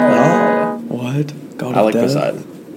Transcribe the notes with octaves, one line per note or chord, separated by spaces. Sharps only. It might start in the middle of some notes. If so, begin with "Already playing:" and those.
Already playing: G#3 B3 D#4 G#4 B4 D#5
A#3